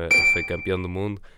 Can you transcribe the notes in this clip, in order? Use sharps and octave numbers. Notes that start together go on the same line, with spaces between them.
D7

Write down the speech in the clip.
foi campeão do mundo